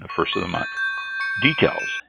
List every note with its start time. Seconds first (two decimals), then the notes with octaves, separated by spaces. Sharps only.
0.10 C#6
0.32 C#6 A6
0.55 G6
0.77 G6
0.98 C#6
1.20 C#6 C#7
1.43 C#6
1.50 D7
1.64 C#6
1.79 E7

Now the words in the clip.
the first of the month. Details